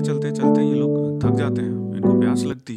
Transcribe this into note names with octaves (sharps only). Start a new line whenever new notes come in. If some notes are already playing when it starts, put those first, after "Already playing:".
Already playing: D3 A3 A4
D3 A3 D4 A4
A2 G3 B3 F#4
A2 G3 B3 F#4